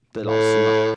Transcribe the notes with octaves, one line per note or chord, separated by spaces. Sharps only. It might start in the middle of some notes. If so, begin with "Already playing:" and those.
A2